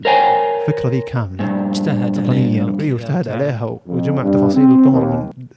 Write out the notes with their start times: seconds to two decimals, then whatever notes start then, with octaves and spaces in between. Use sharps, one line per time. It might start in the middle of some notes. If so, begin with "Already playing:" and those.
0.05 A#4 C5 C#5 F5 G5 G#5
1.39 G2 A#2
3.87 F2
4.21 G2
4.53 C4
4.92 D#2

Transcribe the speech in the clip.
الفكرة ذي كاملة اجتهد تقنيا اي واجتهد عليها وجمع تفاصيل القمر من